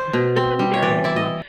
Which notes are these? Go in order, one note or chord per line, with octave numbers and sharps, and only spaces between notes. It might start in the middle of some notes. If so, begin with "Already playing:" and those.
Already playing: C5
B2
C4
G3
C#5
E3 D5
E4 D5
D#5